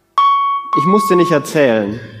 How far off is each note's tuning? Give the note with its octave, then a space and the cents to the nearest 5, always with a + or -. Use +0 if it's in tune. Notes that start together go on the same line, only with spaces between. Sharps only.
C#6 +15
C#6 -10